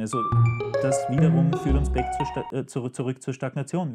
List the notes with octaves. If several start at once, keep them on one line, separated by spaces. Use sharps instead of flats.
D6
A#2
D7
G#4
C#5
F5
E3
F#4
C2
F#5
A#5